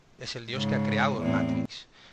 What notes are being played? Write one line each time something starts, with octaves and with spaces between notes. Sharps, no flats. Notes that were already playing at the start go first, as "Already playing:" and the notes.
G#2 C#3
E2 A2 C4